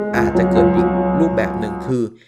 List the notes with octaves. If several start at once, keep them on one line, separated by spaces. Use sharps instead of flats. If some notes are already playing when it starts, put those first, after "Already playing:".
Already playing: G#3
C#2
F#3
C#2
F#3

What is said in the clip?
อาจจะเกิดอีกรูปแบบหนึ่งคือ